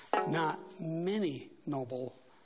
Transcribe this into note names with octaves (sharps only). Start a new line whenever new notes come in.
F#3 G#3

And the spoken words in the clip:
not many noble